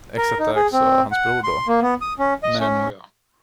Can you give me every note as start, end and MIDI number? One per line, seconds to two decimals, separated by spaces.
0.17 0.38 70
0.39 0.51 63
0.55 0.67 68
0.73 1.02 60
1.12 1.40 78
1.44 1.67 84
1.67 1.80 58
1.82 1.94 59
2.01 2.13 87
2.19 2.34 61
2.43 2.57 75
2.59 2.88 61